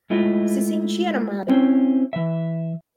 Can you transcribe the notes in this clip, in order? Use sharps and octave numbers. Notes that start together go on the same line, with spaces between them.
G#3 A3 E4 F4 D#5
C4 C#4 E4 C5
E3 E5